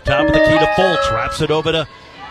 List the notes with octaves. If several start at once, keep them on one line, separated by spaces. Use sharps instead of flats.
D5
D#4
D#5
G#5
C#5
E6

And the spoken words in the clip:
Top of the key to Foltz. Wraps it over to